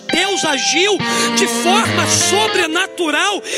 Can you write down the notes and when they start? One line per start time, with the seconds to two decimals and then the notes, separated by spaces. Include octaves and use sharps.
0.10 G5
1.01 A#3
1.85 G#2
2.21 F4
2.48 G#4